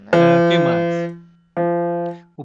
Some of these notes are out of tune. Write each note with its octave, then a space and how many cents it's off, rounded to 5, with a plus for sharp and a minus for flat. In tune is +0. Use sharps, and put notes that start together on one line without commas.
F3 -45
F3 -25